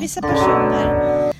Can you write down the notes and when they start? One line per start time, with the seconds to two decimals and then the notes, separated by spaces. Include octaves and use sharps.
0.23 D3
0.28 C#3
0.34 D3
0.40 F#3
0.46 B2